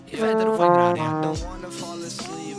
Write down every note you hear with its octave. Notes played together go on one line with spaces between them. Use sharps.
A3
F3
D#3